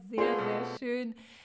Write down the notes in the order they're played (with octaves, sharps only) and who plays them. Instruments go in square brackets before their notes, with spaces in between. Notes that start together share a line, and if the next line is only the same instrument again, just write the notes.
[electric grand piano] C4 [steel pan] F4 G#4 D5 G#5 C6
[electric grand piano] B3
A3
B2 B3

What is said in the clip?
Sehr, sehr schön.